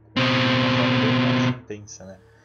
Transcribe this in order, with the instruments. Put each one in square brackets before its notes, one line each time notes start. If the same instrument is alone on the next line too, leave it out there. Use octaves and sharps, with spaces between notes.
[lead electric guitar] B2 C4